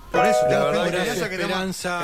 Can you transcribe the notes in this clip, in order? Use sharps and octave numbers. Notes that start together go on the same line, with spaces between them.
B4 D#5 F#5